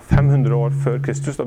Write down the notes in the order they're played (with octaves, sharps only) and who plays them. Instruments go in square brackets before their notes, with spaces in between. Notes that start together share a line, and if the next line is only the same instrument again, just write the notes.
[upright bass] C#3 F4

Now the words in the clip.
500 år før Kristus. Da